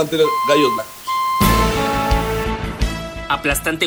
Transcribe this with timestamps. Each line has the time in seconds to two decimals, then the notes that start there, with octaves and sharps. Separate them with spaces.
0.25 C6
1.08 C6
1.76 C#4